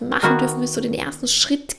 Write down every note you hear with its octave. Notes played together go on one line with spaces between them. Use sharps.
D#3 A#3 B3 F#4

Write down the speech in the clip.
machen dürfen, ist so den ersten Schritt